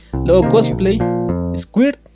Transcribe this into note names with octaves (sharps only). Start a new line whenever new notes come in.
C2
C3 D#3 A#3
A#1
A#2 F3
F2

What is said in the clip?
Luego, cosplay, squirt